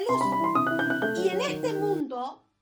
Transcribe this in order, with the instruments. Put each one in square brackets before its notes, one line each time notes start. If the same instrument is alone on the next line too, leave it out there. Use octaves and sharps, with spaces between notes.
[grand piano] C3 C6
B5
G3
B5
E3 C6
C3 D#6
E3 F#6
G6
C3 F#6
A3 G6
F#3
F#3
D#3
D#3
D#3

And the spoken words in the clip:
luz. Y en este mundo,